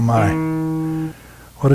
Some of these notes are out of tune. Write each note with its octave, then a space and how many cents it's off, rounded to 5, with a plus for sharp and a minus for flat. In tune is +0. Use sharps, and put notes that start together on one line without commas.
D#3 +40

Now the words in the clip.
my. What